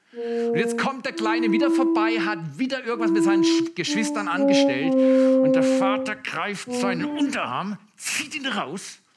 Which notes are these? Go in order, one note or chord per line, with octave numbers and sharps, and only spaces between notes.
A#3
E4
E4
D4
C#4
C4
B3
D4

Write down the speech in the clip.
Und jetzt kommt der Kleine wieder vorbei, hat wieder irgendwas mit seinen Geschwistern angestellt. Und der Vater greift seinen Unterarm, zieht ihn raus.